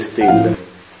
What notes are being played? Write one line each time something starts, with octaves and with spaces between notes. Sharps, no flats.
F#5
A2 F3 F5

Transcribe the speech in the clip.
stelle.